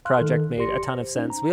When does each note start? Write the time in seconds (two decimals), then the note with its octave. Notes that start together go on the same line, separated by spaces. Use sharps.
0.05 F5 C6 F6 F#6
0.18 D#3 A4
0.57 G#1 G4 D5 C6 A#6 C#7
0.89 C5
1.15 C#4 D#4
1.30 A#5